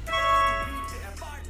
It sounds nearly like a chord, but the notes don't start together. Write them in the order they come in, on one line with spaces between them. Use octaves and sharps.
E5 C#6 C#5